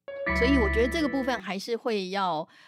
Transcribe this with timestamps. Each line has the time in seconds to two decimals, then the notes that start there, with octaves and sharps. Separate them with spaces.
0.08 C#5
0.26 C#2 F#3 E4 B5 D6 A6 B6 C#7
1.01 B4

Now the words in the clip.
所以我觉得这个部分还是会要